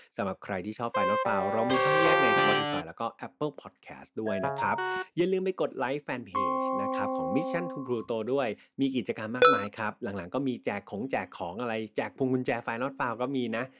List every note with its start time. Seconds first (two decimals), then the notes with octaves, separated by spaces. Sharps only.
0.94 C5
1.25 G3
1.70 G4 C5 C#5
2.04 F3
2.37 D3 D5
4.26 E5 G#6
4.44 C#3
4.58 A#5
4.78 F#4
6.35 C4 C6 C#6
9.42 B4 E6